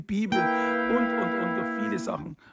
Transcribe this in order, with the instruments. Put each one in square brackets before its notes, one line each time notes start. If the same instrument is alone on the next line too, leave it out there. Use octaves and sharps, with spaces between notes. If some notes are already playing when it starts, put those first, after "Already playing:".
[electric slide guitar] A#3 A#4 [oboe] E4 [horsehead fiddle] B4 F5 [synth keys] G5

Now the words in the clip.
Bibel und, und, und durch viele Sachen